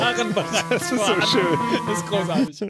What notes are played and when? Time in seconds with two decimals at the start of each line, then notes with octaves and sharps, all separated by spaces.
0.02 F3 F4
0.41 E3
0.82 F4
1.01 F3
1.08 F4
1.21 E3
1.34 C4
1.41 E3
1.61 A#3
1.87 F3
2.13 F3